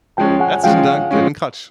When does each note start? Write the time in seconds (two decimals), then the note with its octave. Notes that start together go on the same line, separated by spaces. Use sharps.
0.17 F3 G#3 C#4 G5 A5
0.40 F#5 G#5
0.64 F3 G#3 C#4 F5 G5
1.11 F3 G#3 C#4